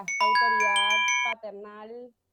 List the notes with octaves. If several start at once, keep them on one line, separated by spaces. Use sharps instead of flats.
C#7
B5
G#6
D7
G7
D7
C#7